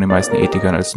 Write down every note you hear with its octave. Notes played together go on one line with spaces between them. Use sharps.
D5
D5
A#4
G4
D#5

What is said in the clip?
den meisten Ethikern als